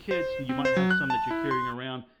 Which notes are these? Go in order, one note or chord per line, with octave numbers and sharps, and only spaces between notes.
C5
C4
C5
F#3
F#6
A5
E4
C6